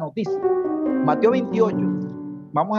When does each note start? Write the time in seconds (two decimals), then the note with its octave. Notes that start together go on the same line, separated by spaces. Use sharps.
0.26 G4
0.42 F#4
0.64 D#4
0.86 C4
1.07 A#3
1.29 G3
1.51 F#3
1.72 D3